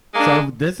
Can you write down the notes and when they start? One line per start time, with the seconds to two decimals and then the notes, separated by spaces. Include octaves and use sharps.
0.13 G#3
0.16 A#3
0.19 D4